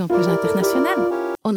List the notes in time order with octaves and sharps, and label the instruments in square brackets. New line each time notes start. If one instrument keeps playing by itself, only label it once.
[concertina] E4 A#4 D5 [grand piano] F4
[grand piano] G4
A4
[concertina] E4 A#4 D5 [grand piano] G4
[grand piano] F4
F4
[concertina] C#4 E4 G4 A#4 C#5